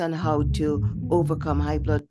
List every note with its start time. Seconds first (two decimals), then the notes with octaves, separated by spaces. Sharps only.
0.23 A#2
0.38 C#2
0.50 G#3
0.63 G2
0.77 G#2
0.89 A1
1.03 B3
1.19 D3
1.35 D#1
1.50 E2
1.67 C2
1.84 G#2